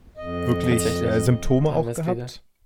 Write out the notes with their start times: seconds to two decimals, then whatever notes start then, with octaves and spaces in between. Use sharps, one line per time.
0.17 F2 D#5